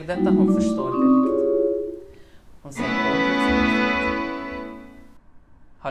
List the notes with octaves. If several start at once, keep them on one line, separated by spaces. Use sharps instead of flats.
F#3 G3 A#3 D#4 E4 F#4
A3 E4 D5 D6
F4 G4 C6
C4 C#4 D#4 D5 C#6 D#6
E4 F4 G4 G#4 C#5
A3 B3 C#4 E4 B4